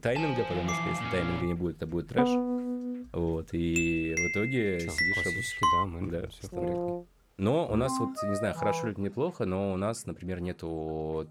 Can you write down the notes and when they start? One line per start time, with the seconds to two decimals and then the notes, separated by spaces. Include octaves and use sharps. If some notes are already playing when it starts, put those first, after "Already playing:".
0.16 C5 G#5 A5
0.50 E3 F3
0.68 D6 C7
1.00 A#2 C#4
2.19 B3
3.76 E7
4.17 C7
4.98 B6
5.63 C6
6.53 F3
7.70 D2
7.84 C4
8.16 D#5
8.53 E3